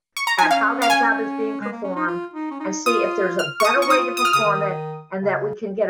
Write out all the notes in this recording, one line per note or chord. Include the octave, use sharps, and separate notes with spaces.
C#6
A#5
D#4 G#5
C#4 F5
F5
G#5
G#3
A#3
C#4
D#4
F4
D#4
C#4
D#4
F4 D#6
F6
C#6
D#6
F4
C#6
D#4 D#6
F4
D#6
F6
C#3 D#6
D#3
C#3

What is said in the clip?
at how that job is being performed and see if there's a better way to perform it and that we can get